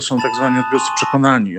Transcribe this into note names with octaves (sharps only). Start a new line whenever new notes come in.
A5 B5 A6 E7 F7
D#6 F#6
A5
G#5 C6 C#6 D#7 F7
A5 C#6 E6 A#6